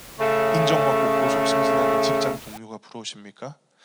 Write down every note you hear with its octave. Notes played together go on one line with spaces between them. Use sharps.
C#3 A3